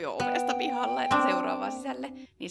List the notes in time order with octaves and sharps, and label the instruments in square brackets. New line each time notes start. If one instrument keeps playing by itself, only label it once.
[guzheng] B3 [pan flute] G5
[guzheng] C4 D4